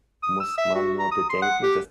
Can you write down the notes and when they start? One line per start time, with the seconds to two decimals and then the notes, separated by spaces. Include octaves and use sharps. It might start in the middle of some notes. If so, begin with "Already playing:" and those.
0.23 D#6
0.40 E6
0.58 E5
0.75 F#4
0.99 A#5
1.12 D#6
1.30 C6
1.42 F#5
1.63 G4